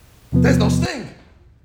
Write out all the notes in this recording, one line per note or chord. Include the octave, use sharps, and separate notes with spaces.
E2 C3 F3 B3